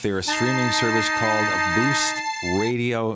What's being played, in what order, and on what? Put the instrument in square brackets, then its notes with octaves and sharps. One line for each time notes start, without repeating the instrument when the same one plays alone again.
[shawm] D#4 [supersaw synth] A5 C7